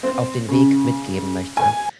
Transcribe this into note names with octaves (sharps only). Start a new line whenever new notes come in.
C4
C#3
G#5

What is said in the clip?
auf den Weg mitgeben möchte.